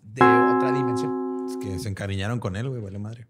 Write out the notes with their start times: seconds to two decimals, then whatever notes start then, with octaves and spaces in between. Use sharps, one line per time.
0.21 C4 F#4 G#5 C6 E6 G#6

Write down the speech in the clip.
de otra dimensión. Es que se encariñaron con él, güey, vale madre.